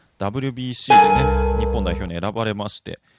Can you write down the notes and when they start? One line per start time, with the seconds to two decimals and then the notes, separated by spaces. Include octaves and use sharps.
0.90 G2 A4 A#4 G#5
1.15 C2